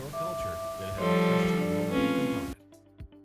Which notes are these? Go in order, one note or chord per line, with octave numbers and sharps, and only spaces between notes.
E5 D6
F3 G3 A4 C#5 D#5 C6
D4 D5
A3 C4 C#4 F4 B4